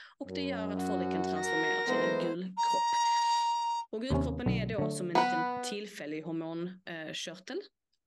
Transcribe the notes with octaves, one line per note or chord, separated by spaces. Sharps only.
F#2
F#4
A#4 A#6
E3 G#3 A3 B3 C5
A#5
D#2 C3 C#4
B1 D3
D3 A3
B3 B4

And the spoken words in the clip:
och det gör att folliken transformerar till en gulkropp. Och gulkroppen är då som en liten tillfällig hormonkörtel